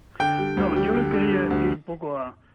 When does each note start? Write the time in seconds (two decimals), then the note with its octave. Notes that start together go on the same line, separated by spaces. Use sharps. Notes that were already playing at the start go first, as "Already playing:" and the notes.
0.20 D3 G5
0.38 G3
0.57 D2
0.76 G3
0.95 D3
1.13 D3
1.32 G3
1.50 D2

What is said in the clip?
No, yo le quería decir un poco a,